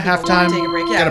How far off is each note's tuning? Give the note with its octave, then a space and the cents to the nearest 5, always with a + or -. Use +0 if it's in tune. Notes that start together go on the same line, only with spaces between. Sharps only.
E4 +35 C6 -10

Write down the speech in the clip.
people halftime. to take a break. Yeah, Got to